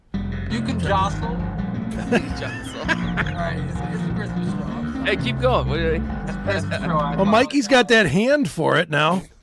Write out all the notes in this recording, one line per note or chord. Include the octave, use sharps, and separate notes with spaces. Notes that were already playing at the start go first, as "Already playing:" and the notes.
F1 G3
C3
C3 A3
F2
G1 D#3
F3
G1
D#3
G1 F3
G1
A#1 G3
A2 A#3
A3
A#1
C4
A2
A#1
A2
A2
A#1
F1 D3
F1 D#3
F1 D3
D3 D#3
F3
A#1 D#3
A#2
D#3
A#1
G3
F3
A#1
F3
D3 G3
D2 A3 A#3
D2
C4
D2
C3 A3
C2
C3
G3
C2
G3
D3 A3
G1
D3 G3
G2
D3
A1
A1
G2